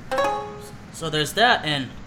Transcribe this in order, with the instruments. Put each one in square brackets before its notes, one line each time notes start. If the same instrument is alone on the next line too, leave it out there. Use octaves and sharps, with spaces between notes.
[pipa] C4
C#5
G#4